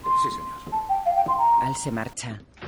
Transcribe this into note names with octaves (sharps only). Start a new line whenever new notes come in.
C6
A5
G5
F5
G5
C6
A#5